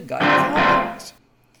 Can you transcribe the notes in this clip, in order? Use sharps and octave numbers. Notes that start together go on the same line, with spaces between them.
G2 D3 A3 C4 F4
G2 D3 A3 C4 F4